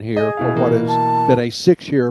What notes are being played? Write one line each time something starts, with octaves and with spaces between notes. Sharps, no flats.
G#4 D#5
B2 E4 F5
B2 E3 A#3
A5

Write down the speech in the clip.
here for what has been a six-year